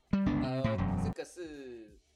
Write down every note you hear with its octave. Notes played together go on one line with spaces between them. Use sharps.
G3
G1 C#2 B3 D4
C3
A2
E1 F#2